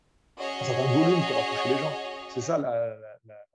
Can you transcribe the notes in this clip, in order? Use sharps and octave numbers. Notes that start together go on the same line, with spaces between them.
C#4 F#4 G#4 C#5 D#5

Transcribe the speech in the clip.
un certain volume qui aura touché les gens. C'est ça la,